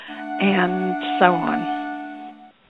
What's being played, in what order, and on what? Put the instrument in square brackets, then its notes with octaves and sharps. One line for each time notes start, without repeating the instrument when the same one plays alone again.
[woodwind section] A3 D4 F#5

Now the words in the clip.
and so on.